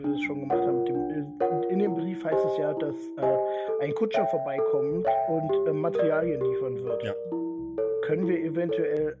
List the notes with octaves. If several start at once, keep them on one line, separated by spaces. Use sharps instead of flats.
D4
F4 A#4 C#5 F#5
D4
F4 A#4 C#5 F#5
E4
G4 C5 D#5 G#5
E4
G4 C5 D#5 G#5
A4
C#5 E5 G5
A4
C#5 E5 G5
G4
A#4 D5
G4
A#4 D5
E4
A4 C#5
E4
A4 C#5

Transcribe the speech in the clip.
wir das schon gemacht haben. Dem, äh, in dem Brief heißt es ja, dass äh, ein Kutscher vorbeikommt und äh, Materialien liefern wird. Ja. Können wir eventuell